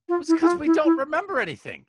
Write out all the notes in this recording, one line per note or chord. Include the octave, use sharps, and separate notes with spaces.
F4
E4
E4
F4
E4
E4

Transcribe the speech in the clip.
it's because we don't remember anything.